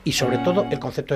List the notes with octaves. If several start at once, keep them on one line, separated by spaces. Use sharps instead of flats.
A#2 C#4 F#5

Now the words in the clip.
y sobre todo el concepto